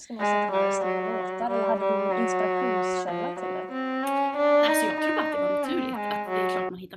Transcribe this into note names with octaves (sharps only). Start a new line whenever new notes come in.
G#3
G3
F#3
G3
G3
F#3
F3
F#3
C4
C#4
D4
D#4
D#4
D4
C4
G#3
F#3